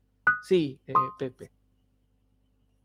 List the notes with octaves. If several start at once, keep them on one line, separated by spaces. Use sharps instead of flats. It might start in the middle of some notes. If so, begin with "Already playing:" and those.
D#6 F#6
C6 D#6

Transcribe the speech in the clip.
Sí, eh, Pepe.